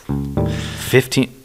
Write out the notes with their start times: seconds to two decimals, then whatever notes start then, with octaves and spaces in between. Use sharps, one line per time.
0.09 C#2
0.37 D#2 A2 G3